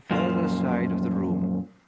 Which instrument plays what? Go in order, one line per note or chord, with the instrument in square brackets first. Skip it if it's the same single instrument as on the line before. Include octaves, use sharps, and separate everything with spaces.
[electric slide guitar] F#2 A#2 F3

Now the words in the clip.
further side of the room,